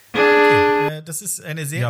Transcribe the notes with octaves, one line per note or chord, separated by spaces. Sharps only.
D4 G#4